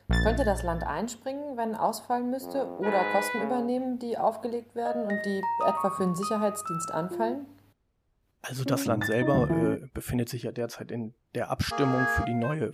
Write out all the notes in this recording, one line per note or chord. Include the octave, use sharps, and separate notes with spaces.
A#1 A6
F2
G#2 B4
C#3
D#5
A#6
A#5
D#6
C#6
D#6
E6
F4
C#4
G#2
A6
D#4
D2
E3
C#4
A#3 G#4
G#6
F5
C5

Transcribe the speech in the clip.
Könnte das Land einspringen, wenn ausfallen müsste oder Kosten übernehmen, die aufgelegt werden und die etwa für den Sicherheitsdienst anfallen? Also das Land selber äh, befindet sich ja derzeit in der Abstimmung für die neue